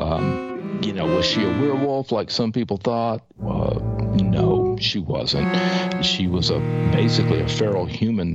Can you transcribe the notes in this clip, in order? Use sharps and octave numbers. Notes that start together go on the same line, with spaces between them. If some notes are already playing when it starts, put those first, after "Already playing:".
C4 F#4
E3 G3 G#3
E3 D#4 C5
A#2 D4 E4
A#1 A2 G3
F#4
F3 F#3 C#5
A#2 D#3